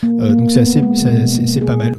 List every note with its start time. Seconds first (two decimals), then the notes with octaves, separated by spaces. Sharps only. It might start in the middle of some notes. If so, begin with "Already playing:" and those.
0.03 A#3
0.29 A#3
0.55 B3
0.83 G#3
1.09 B2
1.35 A#3
1.61 G#4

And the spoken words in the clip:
Euh, donc c'est assez, c'est pas mal.